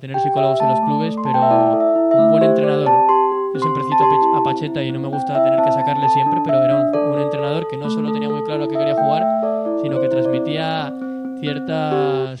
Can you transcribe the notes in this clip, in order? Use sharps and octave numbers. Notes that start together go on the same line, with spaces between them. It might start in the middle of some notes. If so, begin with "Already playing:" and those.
G4 G5
G4 E5
A3 A5
A3
D5
A4
C6
A3 A5
G5
E5
E4 D5
A4
E5
E4
E5
A3
G4 C5
G4 D5
C4 A5
G4 C6
G4
C4
C6
C4
A5
G4 C6
A5
E4
C4
E4
C4
C4 G5
E4 E5
C4 A5
C4 A5
A4 A5
D4
D4 E5
D4
A4 D5
A4
A4
A4
A3
A4
A4
E4
A4 E5
A3 G5
A3 E5
A4 D5
E4 D5
C4
C5
E4
D5
C4
C4
C4
C4
C4
C4
C4
G4